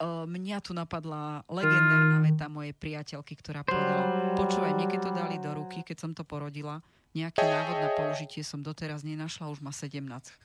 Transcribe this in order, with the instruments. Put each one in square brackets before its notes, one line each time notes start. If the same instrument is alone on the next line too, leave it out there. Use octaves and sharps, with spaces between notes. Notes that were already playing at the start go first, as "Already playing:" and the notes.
[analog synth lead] D#3 [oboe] F4
[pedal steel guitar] F#3 C5 [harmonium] G3
[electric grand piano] G#4 C#5 D#5 E5 G5 A5